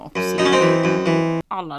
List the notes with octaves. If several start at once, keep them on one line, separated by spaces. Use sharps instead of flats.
F#2
F#2 D#4
C#4
C4 D#4
E3
F#2
E3